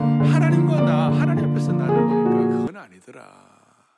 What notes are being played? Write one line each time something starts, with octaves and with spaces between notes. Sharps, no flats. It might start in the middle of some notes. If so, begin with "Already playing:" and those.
Already playing: D3 A#3 F5
D3
F3
A#3 D5
D3
D3
F3
G#4
A#3 A#4
G#4
A#2 F#4
G#4